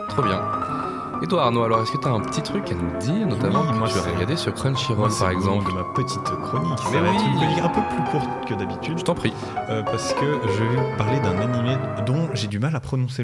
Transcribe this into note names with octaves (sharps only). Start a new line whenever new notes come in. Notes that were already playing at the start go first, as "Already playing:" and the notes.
Already playing: G#3 D#6
G#2
D#6
E3 D6
G#1
F2 D#6
E6
D3 D#6
E6
F#3 D#6
F2
B3 D6
A#2
F#3 C6
B1
F#3 C#6
C3
D#3 D6
C2
A3
C#3
F3
F2
A3
D#3
F#3
F#2
A3 C#6
A2
F#3
A1
G#2
F3
A#3
G#2
A#1 C6
A#2
F3 C#6
A#1
F3 C6
F#2
C6
C#3 C#6
F#1
F#3 C#6
G2
D#3 D6
G#1
G#3 C6
A2
F3 B5
A1
A#5
A#3 A5
C#3
G#5
F3 A5
C#2
E2 G#5
B2
G3 G5
E2
C4
F#3
A3
A#2
F#3
G2
D3
A1
G#3 F#5
C#3
F3 C#5
F2
C5
A#3 B4
B2
G3 A#4
C2
G#3 A4
G#2
D#3 A4
G#1 A4
G3 D#5
G#2
D#3 E5
G#1
A#3
D#3
G3